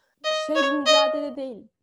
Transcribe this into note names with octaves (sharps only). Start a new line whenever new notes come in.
D#5
C#5
D#5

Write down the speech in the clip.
şey bir mücadele değil.